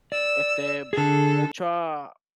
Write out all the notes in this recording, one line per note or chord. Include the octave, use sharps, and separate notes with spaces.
D5 E6
D3 G#4 A4